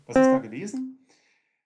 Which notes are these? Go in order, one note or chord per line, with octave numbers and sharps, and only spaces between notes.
C4